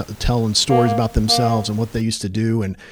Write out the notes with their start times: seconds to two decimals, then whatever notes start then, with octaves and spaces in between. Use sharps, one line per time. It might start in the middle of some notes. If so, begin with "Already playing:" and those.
0.70 A#3
1.29 A#3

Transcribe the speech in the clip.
telling stories about themselves and what they used to do, and